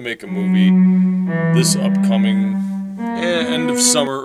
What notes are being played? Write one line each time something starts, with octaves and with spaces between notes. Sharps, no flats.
F#3
E3
G3
A#3
B3